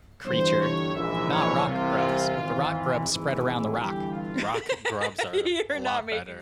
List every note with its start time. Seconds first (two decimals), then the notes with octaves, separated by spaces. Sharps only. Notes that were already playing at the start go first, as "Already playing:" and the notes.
0.24 G1 G2 E3 C5
0.59 C#5
0.95 A#1 G#2 E3 E5
1.29 C#5
1.64 C2 C3 E3 F4
2.34 G#1 G#2 E3
3.05 G#1 G#2 E3 G#4
3.76 G1 G2 E3 G4
4.10 F4